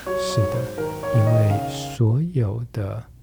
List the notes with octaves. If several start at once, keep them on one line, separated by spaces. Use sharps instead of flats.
F#3 C#5
C#5
G#2
C5
D#3 A#4
C#5
D#3
D#5
C#3 F5